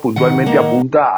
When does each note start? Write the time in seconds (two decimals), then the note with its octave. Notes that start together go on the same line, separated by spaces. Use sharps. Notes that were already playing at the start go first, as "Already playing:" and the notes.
0.16 D#3 F#5
0.46 A#3 D#4